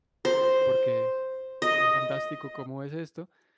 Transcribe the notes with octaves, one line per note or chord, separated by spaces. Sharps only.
C5
D#5